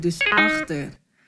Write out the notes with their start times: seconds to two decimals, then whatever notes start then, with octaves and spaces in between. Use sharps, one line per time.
0.21 C#5
0.26 G#4
0.32 G#3
0.38 D#4